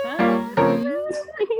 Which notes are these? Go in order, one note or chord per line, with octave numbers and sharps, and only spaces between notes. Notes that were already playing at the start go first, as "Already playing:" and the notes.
Already playing: C#5
G3 A#3 F4
C#3 F3 C4 A#4 C#5